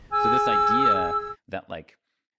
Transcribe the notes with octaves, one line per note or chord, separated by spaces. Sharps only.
G#4 G#5 E6